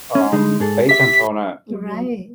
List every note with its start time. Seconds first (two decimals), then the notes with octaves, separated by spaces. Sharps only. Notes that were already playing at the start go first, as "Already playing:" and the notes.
0.15 C#4
0.33 D3 G#3 D#4
0.60 G#2 G#4 A4
0.89 G4 E5 B6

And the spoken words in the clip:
um Beitantrona Right.